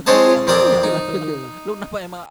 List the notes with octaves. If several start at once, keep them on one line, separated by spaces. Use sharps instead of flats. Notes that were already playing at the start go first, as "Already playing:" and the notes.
G#3 C4 C5 C#5 D#5 A5
F2 C4 A#4 D5 D#6
D#4